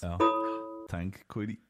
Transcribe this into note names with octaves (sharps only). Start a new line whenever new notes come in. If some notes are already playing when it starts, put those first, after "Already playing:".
E4 A4 C#5 B5 D#6